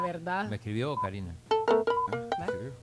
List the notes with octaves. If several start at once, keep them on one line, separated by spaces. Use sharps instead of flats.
A4
A3 B3 A#4
A#4 B5
A#3
G5
B4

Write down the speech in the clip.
verdad. Me escribió Karina. Ah, escribió.